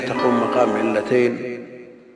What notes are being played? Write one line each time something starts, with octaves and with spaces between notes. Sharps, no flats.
C4 D4 D#4 G#4 D5 B5 D6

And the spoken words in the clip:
تقوم مقام علتين